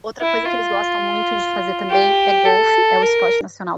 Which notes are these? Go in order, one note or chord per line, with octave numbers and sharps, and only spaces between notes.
E4
F4
G4
A4
A#4